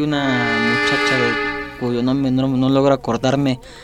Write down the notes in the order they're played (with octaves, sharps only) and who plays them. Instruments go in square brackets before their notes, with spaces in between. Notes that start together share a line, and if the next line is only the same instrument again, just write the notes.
[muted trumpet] D4 [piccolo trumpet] G#4